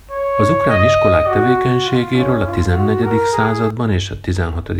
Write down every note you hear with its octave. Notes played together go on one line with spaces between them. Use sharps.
C#5
D#5
F#4
F4
C#4
F4
F#4
A#4
G#4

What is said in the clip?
Az ukrán iskolák tevékenységéről a 14. században és a 16.